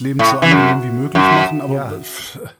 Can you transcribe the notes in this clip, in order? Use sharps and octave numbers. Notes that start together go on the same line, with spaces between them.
A2
E3
F#2
F#2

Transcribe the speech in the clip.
Lebens so angenehm wie möglich machen, aber. Ja,